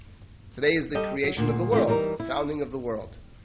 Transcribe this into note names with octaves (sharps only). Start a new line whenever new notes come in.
G3 G4 A4 D#5
F#3
D2 A#2
E3 A3 C4 D4 F4
E3 G3 D#4 A4 A#4
E4